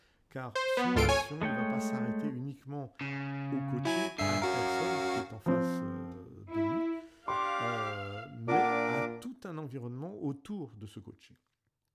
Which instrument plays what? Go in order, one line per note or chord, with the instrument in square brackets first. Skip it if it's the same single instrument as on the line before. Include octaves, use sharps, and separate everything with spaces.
[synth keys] C5
B3
G#1 C#2 F4 A4 C6 D7
C#5 G#5
[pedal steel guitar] G#3 A3 C#5 G5
[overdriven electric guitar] C#3
[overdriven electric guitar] F#3 [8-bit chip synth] E4 G#5 G#6
[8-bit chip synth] G2 E5 C7 [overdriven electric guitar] D3 G#4
[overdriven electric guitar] C#4 A#4 [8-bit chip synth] F#4 F5
[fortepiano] F3 C4
[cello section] E4
[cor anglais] D4 [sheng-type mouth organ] G4 D6 [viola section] F5 [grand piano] C6
[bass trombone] A#2 [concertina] D4 A#4 D6 [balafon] F4 F#5